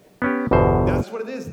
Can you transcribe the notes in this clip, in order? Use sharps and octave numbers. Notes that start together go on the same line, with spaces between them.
B3 C#4 G4
G1 E2 B2 D3 C5